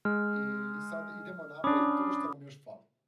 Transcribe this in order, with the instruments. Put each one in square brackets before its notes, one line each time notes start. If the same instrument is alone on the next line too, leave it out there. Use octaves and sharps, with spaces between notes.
[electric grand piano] G#3 [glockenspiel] F6
[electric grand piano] C#4 D4 [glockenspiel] B5 D6 D#6